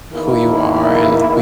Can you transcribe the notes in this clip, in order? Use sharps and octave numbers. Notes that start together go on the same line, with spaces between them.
E2 D#3 A#3 E4